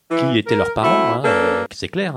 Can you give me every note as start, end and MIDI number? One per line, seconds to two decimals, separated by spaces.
0.11 0.32 52
0.47 0.71 70
0.82 1.13 57
0.82 1.13 60
0.82 1.13 64
0.82 1.13 66
0.82 1.13 76
1.24 1.62 58
1.24 1.62 61
1.24 1.62 62
1.24 1.62 69
1.24 1.62 71